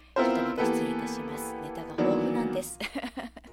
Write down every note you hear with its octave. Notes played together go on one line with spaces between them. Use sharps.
B3 C4 E4 F4 A#4 C5
E3 A#3 B3 G4 A4 B4
D#3 E3 F#3 A#3 B3 D4